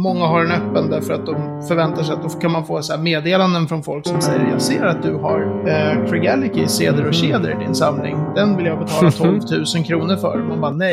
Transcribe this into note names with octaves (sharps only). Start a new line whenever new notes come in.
A#2
G2
G#2
C3
D3
F3
D#3
F3
D#3
D3
C3
A#2
G2
G2
G#2
G2
G#2
G2
A#2
G#2
G2
A#2
G#2
A#2
G#2
C3
C3
D3
D#3
D#3
D3
G#2
G#2
A#2
G2
G#2
A#3
G#3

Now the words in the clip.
många har den öppen därför att de förväntar sig att då kan man få så här meddelanden från folk som säger jag ser att du har eh, Craigellachie Ceder och Mhm. Ceder i din samling. Den vill jag betala 12 000 kronor för. Man bara nej,